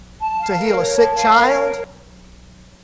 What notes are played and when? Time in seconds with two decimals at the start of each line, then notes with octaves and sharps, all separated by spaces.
0.21 A5
0.40 F5
0.59 A#4
0.79 C#5
0.98 A5
1.15 F5
1.35 A#4
1.54 C#5